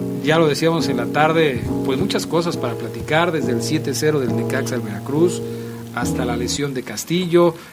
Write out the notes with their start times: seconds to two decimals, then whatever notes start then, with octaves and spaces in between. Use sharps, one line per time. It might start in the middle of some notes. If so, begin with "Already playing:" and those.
Already playing: B2 F#3 A#3 C#4 G#4
0.79 B2 F#3 A#3 C#4 G#4
1.66 B2 F#3 A#3 C#4 G#4
2.53 A#2 A#3 E4 G#4
3.40 A#2 A#3 E4 G#4
4.28 A#2 A#3 E4 G#4
5.15 A#2 A#3 E4 G#4
6.02 E2 D#3 A#3 C#4